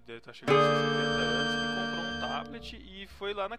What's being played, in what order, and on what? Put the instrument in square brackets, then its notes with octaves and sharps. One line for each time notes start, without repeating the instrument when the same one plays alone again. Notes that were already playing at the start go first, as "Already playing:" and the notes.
[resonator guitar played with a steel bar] D3 G#4 [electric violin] A#3 G6